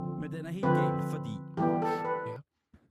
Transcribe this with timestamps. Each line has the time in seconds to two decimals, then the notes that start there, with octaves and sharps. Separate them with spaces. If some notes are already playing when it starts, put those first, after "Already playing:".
Already playing: D3 F3 C4
0.63 D3 F3 C4 B4
1.57 E3 G3 B3 G4
1.82 A4
2.05 B4